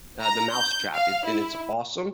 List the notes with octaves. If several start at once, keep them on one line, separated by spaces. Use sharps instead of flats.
A#5
G6
F5
E4